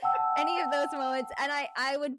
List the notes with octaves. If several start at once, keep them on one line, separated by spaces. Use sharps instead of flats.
F#5 G5 A5 E6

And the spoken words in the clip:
any of those moments and i i would